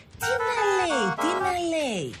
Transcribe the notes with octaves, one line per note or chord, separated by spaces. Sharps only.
A#4 F#5 G5
A4 B4
G#4 B4 A5
A#3 F#5 C#6
G#3 A#3 C#4 E5
C#4 G4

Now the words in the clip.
Τι να λέει, τι να λέει.